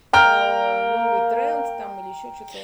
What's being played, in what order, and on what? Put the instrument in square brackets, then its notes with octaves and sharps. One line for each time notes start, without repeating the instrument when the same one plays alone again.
[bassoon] A#3 [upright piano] G5 A#5 F6